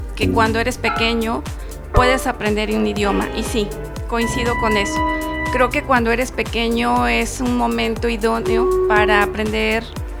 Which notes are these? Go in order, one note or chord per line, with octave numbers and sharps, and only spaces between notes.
F#2 B2
F5 G#5 E6 F#6
F4 G#4 D5 D6
A#3
G3 C4 D#4 G#4 A#4
D3
C#2 B2 B5
D#4
B2
F#4